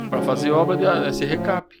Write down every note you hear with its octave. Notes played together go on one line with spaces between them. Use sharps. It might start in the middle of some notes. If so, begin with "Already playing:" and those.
Already playing: C#3
F3 G#3 C#4 F#4
D3
C#3
G#3 C#4 F#4
D3
A2 F3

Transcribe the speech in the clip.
Para fazer obra de esse recap.